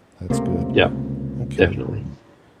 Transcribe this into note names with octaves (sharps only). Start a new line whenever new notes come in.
C#2 C3 A3 A#3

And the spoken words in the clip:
That's good. Yep, Okay. definitely.